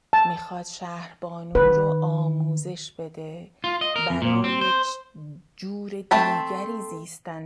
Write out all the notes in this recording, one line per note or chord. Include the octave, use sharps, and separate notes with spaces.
A5
D#3 B4
F4
D#5
A#4
F2
A#2
C4
C5
A3 C4 A5 B5